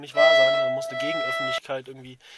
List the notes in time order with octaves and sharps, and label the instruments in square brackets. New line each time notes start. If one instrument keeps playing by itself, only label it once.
[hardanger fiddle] E5
E5